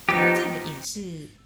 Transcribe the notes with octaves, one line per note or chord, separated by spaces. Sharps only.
F3 B3 D#4 G4